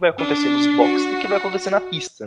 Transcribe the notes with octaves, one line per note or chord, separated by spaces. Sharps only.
D4
F#4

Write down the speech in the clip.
vai acontecer nos boxes do que vai acontecer na pista,